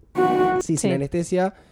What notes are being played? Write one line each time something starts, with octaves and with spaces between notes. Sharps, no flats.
F#4